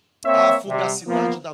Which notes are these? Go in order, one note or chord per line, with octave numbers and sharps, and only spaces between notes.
A#3 C4 C#5 E5
C3 G3
F3 A#3 B3